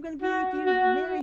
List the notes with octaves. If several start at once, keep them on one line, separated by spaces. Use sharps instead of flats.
F#4
F#4